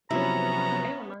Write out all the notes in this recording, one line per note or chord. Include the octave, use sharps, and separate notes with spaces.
C3 F3 F#3 B3 C#4 E4 A#5